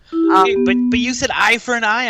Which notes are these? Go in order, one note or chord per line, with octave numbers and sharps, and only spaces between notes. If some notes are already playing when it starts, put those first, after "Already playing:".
E4
G4
G4
G4
B3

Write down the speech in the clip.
Um, Okay, but but you said eye for an eye.